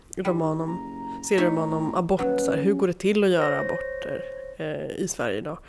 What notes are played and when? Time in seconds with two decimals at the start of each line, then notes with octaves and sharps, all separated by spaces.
0.25 D#3 G3
0.68 F#1 A#5
1.38 A2 D#4 C#5 E5
2.19 D#1 F#3 C#4 B4
3.38 C5 C#5 A#6